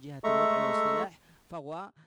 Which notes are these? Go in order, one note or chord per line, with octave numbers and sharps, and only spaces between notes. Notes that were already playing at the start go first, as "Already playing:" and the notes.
G#3 A3 A4 E5 A#5 C#6